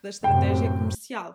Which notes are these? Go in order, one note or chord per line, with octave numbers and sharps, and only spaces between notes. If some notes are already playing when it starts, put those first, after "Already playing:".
F#2 A2 C3 G5